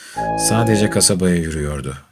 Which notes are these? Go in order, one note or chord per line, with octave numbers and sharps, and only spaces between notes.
A1 G#5